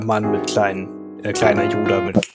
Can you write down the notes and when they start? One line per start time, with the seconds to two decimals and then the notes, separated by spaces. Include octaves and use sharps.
0.23 G2 D#3 G3 C4 E4 F#4 G#4
1.34 F#4
1.41 A2 F3 G#3 C#4 E4 F4 G4
1.57 F4
1.86 F4